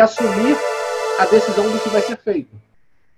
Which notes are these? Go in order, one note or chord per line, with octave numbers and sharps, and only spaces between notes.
A4 B4 D5 E5 F5 A5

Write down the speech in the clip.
assumir a decisão do que vai ser feito.